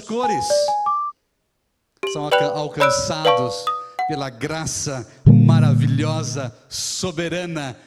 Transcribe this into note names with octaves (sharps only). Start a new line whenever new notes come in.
G#5
D5
G#5
D6
G4 F#7
B4 D5 G5 B5 F#6 F7
C#5 D5 B5 E6 F#6 D7
B4 D5 F5 A5 C#6
D#6
F#5
A#2 D3 G3 A#3